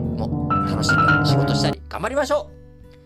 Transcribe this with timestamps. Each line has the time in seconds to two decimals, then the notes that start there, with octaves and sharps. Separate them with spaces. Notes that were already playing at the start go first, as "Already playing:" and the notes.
Already playing: F1 D#2
0.13 F1
0.32 D3
0.50 G2 E6
0.71 G#1
0.89 G#1 F6
0.98 E6
1.08 D3 F6
1.28 C#3
1.47 G#3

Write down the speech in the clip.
も楽しんだり、仕事したり、頑張りましょ